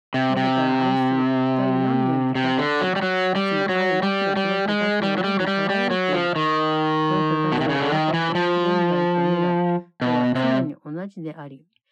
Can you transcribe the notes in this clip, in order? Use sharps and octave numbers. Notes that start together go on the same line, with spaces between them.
C3
C3
C3
D3
F#3
G3
F#3
G3
F#3
G3
G3
G#3
G3
F#3
G3
F#3
G3
G3
F#3
F3
D#3
B2
C3
C#3
D3
D#3
E3
F3
B2
C3